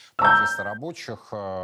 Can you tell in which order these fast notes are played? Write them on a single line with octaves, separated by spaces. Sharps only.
E6 A#5 G6